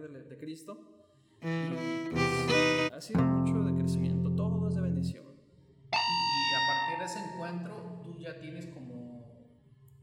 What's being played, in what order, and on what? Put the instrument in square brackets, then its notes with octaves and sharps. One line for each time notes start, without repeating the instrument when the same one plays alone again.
[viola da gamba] E3
E4
E2 C3 G4
D#4 B4
[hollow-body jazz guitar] F2 C3
[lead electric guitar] A5 A#5